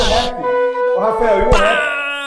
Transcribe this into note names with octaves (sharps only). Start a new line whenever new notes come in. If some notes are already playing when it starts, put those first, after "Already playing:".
B3
B4
B4
A4